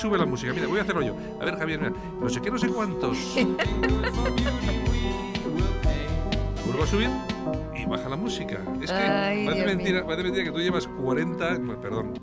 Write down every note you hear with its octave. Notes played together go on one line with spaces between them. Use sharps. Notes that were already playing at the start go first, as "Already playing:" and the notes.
Already playing: A3
F#3
A3
D#3
G3
F#3
B3
F#3
C4
F#3
C4
B2
F#3
G3
B3
D#3
G3
F#3
C4
D#3
F#3
G3
C4
D#3
A3
F#3
B3
F#3
B3
B2
A3